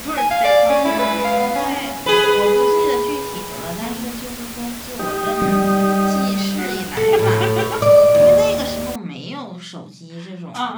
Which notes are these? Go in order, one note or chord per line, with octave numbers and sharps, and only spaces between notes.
G#5
F5
D5
C#4
E4
B4
F5
B3
C#4
G#4 B4
D#4 G4
G3
F#4
A4
A2
C#5
D5
D#2